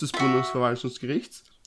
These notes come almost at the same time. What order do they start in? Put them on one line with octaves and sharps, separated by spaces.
F4 E5 F#4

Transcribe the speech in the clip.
des Bundesverwaltungsgerichts.